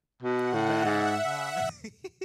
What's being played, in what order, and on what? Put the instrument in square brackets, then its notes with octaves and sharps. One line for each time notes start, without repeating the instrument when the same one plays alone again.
[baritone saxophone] B2 [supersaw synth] F#5
[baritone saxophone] A2
[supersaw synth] E5
[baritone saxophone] G#2